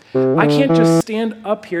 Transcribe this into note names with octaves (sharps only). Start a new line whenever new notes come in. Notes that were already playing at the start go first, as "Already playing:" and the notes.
C3
E3
D3
E3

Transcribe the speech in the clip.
I can't just stand up here.